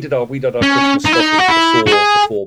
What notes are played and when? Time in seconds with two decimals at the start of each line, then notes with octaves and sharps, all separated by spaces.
0.62 C#4
1.05 D#4
1.13 E4
1.20 D#4
1.39 F#4
1.48 E4
1.87 F#4
1.92 G#4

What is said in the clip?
did our we did our Christmas stockings before before